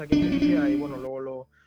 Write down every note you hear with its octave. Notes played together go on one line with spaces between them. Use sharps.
D4
F3
C#4
D4